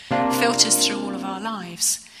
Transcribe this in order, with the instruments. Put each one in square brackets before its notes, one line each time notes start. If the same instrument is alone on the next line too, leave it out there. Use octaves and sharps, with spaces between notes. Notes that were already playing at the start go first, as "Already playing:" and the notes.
[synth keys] C3 A#3 D4 F4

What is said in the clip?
filters through all of our lives.